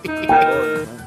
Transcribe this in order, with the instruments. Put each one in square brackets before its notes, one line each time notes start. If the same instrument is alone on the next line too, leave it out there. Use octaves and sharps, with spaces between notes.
[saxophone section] D#4
[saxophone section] D#3 [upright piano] G5